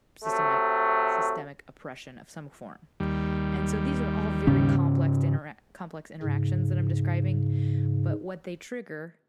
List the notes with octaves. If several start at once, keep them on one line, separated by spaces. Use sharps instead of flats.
C3 F#3 A3
D#2 G3
G#2 C#3 C#4
G#2 C#3